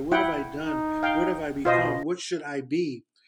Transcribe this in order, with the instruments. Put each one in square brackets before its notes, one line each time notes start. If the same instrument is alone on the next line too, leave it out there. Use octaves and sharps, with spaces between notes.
[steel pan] E4 F#5 G5
[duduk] D#4
[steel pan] F5 G5
[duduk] B2 [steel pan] F4 C5 D#5